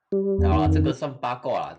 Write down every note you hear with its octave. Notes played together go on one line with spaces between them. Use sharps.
G3
E2
D#3
F2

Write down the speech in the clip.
好了，这个算八卦啦。